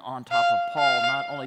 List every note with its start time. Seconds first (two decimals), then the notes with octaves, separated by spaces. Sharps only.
0.32 F5
0.78 F5